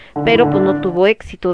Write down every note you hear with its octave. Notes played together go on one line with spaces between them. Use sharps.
D3
E3
A2
D3
D4